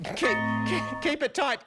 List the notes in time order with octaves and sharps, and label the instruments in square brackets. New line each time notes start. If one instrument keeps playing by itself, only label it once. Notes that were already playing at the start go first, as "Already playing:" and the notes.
[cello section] A2 A3 C4 [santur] D#5 C#6 [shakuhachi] A#5 [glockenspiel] A6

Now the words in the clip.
Keep, keep, keep it tight.